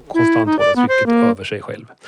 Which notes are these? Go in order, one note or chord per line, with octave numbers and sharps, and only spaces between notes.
E4
D#4
D5
B3
C5
A#3